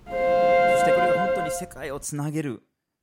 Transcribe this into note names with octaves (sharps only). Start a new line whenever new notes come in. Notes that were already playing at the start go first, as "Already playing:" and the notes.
C5 F5